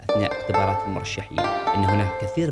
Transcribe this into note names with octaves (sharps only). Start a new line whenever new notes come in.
D5
C5
A4
F4
G4
A4
C5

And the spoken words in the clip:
أثناء اختبارات المرشحين. إن هناك كثير